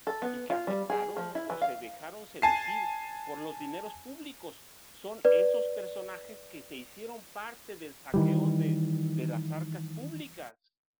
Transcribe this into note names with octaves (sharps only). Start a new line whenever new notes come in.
A4
B3
F4
G3
G#4
F3
E4
E3
F5
G#5 A5 C7
B4 D5
D#3 E3 G3